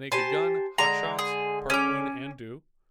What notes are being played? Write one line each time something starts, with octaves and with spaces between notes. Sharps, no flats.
G4 C5 G#5 A5
D3 G#3 A#5
G#4
C#4 D6